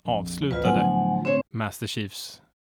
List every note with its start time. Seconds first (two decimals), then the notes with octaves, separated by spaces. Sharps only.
0.05 A#1 F2
0.51 D1 A#1 F2 F4 B4
0.64 A#1 A2 D3 F3 F#3 B3 F#5 G#5
1.25 C4 C5 C#5